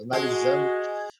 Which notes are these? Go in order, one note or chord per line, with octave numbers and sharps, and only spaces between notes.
G#3 F#4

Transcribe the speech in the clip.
analisando